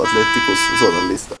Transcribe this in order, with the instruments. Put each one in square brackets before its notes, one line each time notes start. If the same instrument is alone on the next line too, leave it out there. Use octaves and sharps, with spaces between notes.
[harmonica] E4